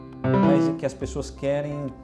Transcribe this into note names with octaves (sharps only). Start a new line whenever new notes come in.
C3
G3
E3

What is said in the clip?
mas que as pessoas querem